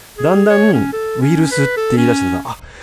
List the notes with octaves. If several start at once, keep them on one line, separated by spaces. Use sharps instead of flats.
G#4
C#5
C#4
A4
C#4
B4
A4
C#4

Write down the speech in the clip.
だんだんウイルスって言い出してさ、あ